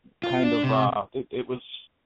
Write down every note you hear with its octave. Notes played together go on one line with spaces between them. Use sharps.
F4
D4
C3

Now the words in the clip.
kind of, uh, it, it was,